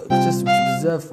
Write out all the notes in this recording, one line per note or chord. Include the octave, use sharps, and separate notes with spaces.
C3 G3 C4 F4 G5
F5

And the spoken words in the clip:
اكتسبت بزاف